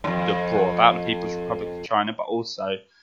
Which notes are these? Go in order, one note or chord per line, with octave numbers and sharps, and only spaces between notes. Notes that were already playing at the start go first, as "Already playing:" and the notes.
F2 A2